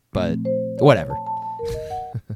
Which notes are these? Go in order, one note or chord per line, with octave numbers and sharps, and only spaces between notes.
A#2 F3 A3 C4
C5
C#5
A5
A5
A5
A#4
D#5
F#5